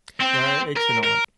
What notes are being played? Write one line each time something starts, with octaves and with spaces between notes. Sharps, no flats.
C4
A#4
A#4